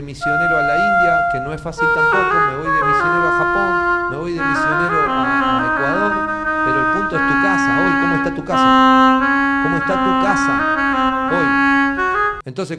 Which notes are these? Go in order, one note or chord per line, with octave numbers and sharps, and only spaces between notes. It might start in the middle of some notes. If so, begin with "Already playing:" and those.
F5
A#4
A#4
F#4
G#4
C#5
G#4
F4
C#4
D#4
F4
G#4
C4
C#4
C4
D#4
C#4
D#4
D#4
D#4
D#4
C#4
C4
C#4
C#4
C4
C#4
D#4
C#4
C4
C4
C#4
F#4
G#4